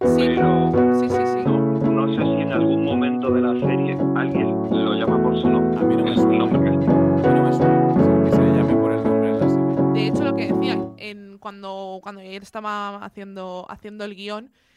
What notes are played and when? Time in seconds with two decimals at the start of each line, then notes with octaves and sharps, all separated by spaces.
0.01 E2 E3 B3 F#4
0.37 E2 E3 B3 F#4
0.73 B2 B3 F#4
1.10 B2 B3 F#4
1.45 C#3 A3 E4
1.81 C#3 A3 E4
2.18 A2 E3 C#4
2.54 A2 E3 C#4
2.90 B2 B3 F#4
3.26 B2 B3 F#4
3.62 C#3 F#3 C#4 E4
3.98 C#3 F#3 C#4 E4
4.35 A2 F#3 A3 C#4
4.71 A2 F#3 A3 C#4
5.07 E2 B2 A3 F#4
5.43 E2 B2 A3 F#4
5.79 A2 F#3 B3 E4
6.16 A2 F#3 B3 E4
6.52 F#2 C#3 E3 C#4
6.88 F#2 C#3 E3 C#4
7.24 C#3 E3 B3 F#4
7.60 C#3 E3 B3 F#4
7.96 F#2 C#3 E3 A3 C#4
8.32 F#2 C#3 E3 A3 C#4
8.68 A2 A3 C#4 E4
9.04 A2 A3 C#4 E4
9.41 C#3 F#3 C#4 E4
9.77 C#3 F#3 C#4 E4
10.13 A2 F#3 C#4
10.49 A2 F#3 C#4